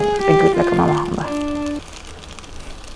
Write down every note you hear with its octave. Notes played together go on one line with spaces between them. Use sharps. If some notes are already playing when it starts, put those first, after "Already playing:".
Already playing: G#4
G4
F4
D4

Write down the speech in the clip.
ik doe het lekker met mijn handen.